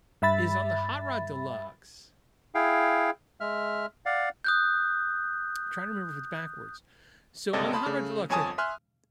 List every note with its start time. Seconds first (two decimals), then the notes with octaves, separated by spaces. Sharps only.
0.22 G2 E5 B5 A6
2.55 E4 G#4 F5 G5
3.40 G#3 E5 F6
4.06 D5 F5 F#5
4.44 D#6 F#6 G6
7.53 G1 C#2 C3 A4 D5 D#5
7.73 A5 B5 C6 D#6
7.86 C#3 A3
8.29 G1 F2 C#5 G#5 A5 D#6
8.58 E5 G#5 C6 F6 F#6